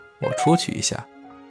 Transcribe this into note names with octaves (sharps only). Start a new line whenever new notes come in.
C5
D#5
F#5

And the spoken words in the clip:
我出去一下。